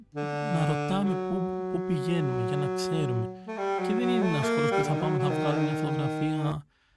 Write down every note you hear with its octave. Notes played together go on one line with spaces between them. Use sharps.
D3
F#3
A3
G3
F#3
F#3
A3
A#3
G3
D3
D#3
F#3
F#3
D#3
D3
D#3
D#3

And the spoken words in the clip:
να ρωτάμε πού, πού πηγαίνουμε για να ξέρουμε. Και δεν είναι ένας χώρος που θα πάμε, θα βγάλουμε μια φωτογραφία,